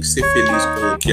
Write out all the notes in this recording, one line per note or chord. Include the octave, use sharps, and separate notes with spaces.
C#5
D#4
D#4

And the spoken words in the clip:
que ser feliz com o que